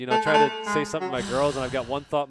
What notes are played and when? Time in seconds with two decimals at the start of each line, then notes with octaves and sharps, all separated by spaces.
0.11 A3
0.26 G#3
0.34 A3
0.67 G#3
1.00 F#3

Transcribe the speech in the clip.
You know, try to say something to my girls, and I've got one thought in